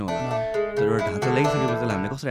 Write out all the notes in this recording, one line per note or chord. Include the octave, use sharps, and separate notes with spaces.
A3 D4
A3
G#3
C#3
G#3 E4
D3 F#4
E3 D4
A2
D3